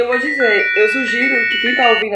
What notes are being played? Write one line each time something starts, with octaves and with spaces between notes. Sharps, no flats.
A#6
B6
F#6
D7
E7
E7
A#6
C#7
A#6
F#7
A6
F7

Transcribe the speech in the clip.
eu vou dizer, eu sugiro que quem tá ouvindo